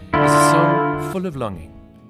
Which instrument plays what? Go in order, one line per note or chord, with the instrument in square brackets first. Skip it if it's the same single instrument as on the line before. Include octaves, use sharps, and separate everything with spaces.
[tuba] D3 [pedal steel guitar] E4 F4